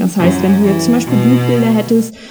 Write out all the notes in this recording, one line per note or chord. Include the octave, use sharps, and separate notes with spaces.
F#2
E3
B2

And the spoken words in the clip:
Das heißt, wenn du jetzt zum Beispiel Blutbilder hättest